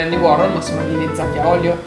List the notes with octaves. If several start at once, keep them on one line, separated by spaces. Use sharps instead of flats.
E2 D3 G3 B3 D4 B4
E5
F#2 D3 A3 C4 D5
C5
B4
A4
E1 D2 D3 A3 B4
C5
B4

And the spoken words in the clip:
Andy Warhol, ma sono realizzati a olio.